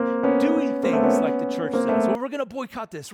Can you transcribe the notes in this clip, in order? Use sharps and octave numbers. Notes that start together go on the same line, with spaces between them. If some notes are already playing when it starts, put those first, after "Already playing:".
Already playing: A#3 C4
B3 C#4
A#3 C4
A3 B3
B3 C#4
A#3 C4
A3 B3